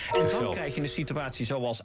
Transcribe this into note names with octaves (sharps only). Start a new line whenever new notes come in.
F#4 A#4 D#5 A#5